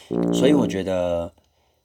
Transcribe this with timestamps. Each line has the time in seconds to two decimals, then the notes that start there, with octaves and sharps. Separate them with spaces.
0.11 A#1